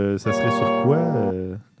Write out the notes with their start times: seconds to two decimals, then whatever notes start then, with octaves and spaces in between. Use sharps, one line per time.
0.25 A#2 G3 A#3 C#5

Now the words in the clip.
ça serait sur quoi?